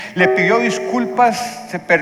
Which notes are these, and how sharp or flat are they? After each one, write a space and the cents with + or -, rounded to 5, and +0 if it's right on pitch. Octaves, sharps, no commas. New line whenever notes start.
F#4 +45 D#5 +20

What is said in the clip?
le pidió disculpas,